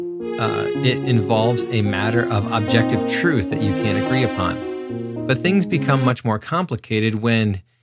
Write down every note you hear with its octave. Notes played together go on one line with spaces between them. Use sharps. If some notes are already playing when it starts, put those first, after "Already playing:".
Already playing: F3
A#3 G#4
F3
C#3
F#3
A#3 F#4
F3
C4 F4
F4
A#2 D#4
C4
A#3
C#4
D#3 C4
F4
D#4
D#4
F#4
A#2
D#4
G#3
C#3 C4